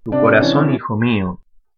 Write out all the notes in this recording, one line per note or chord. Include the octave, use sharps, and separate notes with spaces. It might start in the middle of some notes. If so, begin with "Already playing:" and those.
C3 D4 D5
E3 C#4 C#5